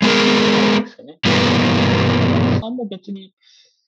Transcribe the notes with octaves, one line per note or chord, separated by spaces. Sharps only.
G#3 B3 F4 G#4 A#4
G2 B2 E3 G3 A#3 B3